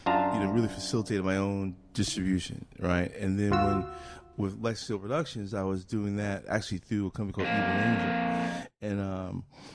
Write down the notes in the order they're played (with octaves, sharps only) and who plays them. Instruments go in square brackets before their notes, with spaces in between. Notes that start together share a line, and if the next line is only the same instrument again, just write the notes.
[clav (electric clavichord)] F#2 D4 F4 A5 A#5
[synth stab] D2 F4 F#4 E6
[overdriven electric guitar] F2 A#3